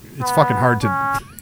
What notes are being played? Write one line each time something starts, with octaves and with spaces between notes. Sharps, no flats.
B3
C#4